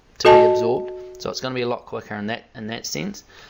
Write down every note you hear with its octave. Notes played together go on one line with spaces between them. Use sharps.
F#4 A4 D#5 G#5 A5